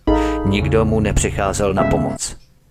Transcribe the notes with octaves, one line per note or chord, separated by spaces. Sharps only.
A1 D#4 G#4 A4 F5 B5
E2 C#3
G1 C#2 E5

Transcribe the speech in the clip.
Nikdo mu nepřicházel na pomoc.